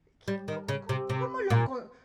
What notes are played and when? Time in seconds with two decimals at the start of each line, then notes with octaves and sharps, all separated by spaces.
0.28 G3
0.48 D#3
0.68 C#3
0.89 C3
1.09 C3
1.50 A#2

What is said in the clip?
¿cómo, lo,